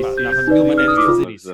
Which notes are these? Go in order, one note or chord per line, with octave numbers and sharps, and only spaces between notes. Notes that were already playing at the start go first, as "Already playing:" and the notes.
Already playing: G4 C5
G6
G6
D#4 B4 D5
F6
D#6
D6
F4